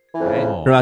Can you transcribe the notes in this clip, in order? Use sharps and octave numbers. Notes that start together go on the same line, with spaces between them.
F2 C#3 E3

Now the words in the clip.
哎，哦是吧？